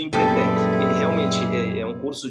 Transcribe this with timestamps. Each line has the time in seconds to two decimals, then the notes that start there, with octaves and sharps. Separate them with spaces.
0.13 F#2 A#2 G3 G#3 B3 E4 G4 A4